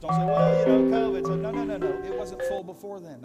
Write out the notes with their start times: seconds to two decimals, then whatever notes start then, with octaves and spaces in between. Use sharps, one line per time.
0.08 E3 F#5
0.28 D5
0.37 E3 C5
0.47 B4
0.66 C4 G4
0.95 A4
1.25 E3
1.54 D4
1.81 F#4 G4
2.11 B4
2.40 C5